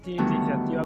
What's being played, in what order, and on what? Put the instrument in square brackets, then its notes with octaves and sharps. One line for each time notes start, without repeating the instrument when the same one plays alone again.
[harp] D3 D#3 F#3 G3 A3 B3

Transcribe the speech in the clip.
tener iniciativa